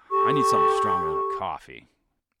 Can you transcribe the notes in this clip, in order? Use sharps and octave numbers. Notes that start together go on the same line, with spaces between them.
G4 A4 C#6